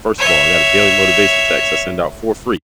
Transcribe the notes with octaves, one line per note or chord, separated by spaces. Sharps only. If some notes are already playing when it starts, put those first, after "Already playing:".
C#5 E5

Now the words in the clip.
First of all, I got a daily motivation text I send out for free.